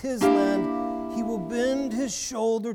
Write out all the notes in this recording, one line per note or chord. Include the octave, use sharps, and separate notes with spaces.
A#3 D4 E4 G4 A#4 F5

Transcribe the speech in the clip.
his land, he will bend his shoulder